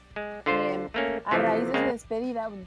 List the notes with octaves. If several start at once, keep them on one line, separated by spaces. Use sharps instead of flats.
G#3
D3 F4 C5
A3 A#3 C#4
C3 E3 F3 A3
C#3 G#3 A#3 C4